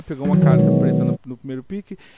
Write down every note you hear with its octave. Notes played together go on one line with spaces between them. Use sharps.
F#3
E3
D#3
B2
G#3